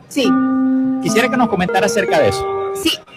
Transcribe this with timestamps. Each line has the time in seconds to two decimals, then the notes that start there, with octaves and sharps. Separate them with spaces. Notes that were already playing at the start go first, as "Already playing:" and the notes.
0.25 C4
1.08 A3
1.69 A#4
2.08 G4